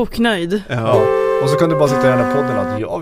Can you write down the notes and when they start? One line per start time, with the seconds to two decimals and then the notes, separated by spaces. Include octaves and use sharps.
0.93 G4 A4 C5
1.86 B3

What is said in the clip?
boknöjd. Ja. Ja. Och så kan du bara sitta i den här podden att jag